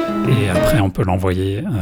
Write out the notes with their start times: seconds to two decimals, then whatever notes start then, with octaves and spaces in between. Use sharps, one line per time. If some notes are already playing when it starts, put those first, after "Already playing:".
Already playing: E4 E5
0.08 G#3
0.24 C3
0.40 C3
0.54 A3 D#4 D#5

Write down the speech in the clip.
Et après, on peut l'envoyer